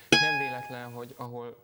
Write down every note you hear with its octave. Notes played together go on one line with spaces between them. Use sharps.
G#5